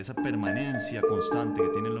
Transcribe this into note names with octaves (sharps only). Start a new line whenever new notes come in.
D4
D#5
D#5
A4
D4
A4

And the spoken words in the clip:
esa permanencia constante que tiene la